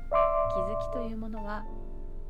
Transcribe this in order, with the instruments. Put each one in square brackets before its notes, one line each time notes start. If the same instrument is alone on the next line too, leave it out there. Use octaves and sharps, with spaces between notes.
[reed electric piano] D5 E5 C6 D6